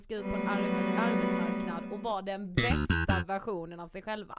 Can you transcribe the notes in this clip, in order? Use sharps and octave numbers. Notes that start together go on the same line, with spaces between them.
F#3 G3 A3 B3 F#4 B4
A#2
D2
E2
F2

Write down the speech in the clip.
ska ut på en arbe- arbetsmarknad och vara den bästa versionen av sig själva.